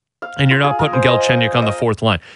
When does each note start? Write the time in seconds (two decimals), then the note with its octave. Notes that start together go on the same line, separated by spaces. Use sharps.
0.22 F5
0.51 F4
0.64 G#4
0.79 A#4
0.93 C5
1.06 D#5
1.62 D#5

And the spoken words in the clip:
And you're not putting Galchenyuk on the fourth line.